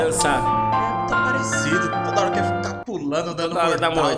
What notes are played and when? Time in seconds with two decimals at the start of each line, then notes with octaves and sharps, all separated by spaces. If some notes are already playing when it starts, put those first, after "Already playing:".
Already playing: A2
0.12 F3
0.19 A5 D6
0.32 A2
0.45 A5 D6
0.52 A2
0.72 A2 G5 C6
0.93 F3
1.12 A2 C6 F6
1.33 A2
1.52 A2 F6 A6
1.72 A2 D6 G6
1.93 F3 G5
2.13 F3 G5
2.33 G2 F5
2.52 G2